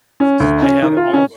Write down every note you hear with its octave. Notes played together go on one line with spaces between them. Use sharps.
C#4
D2
C#4
D#3
F4
C#4